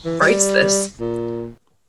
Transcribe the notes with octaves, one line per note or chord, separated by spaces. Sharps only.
E3
G3
A#2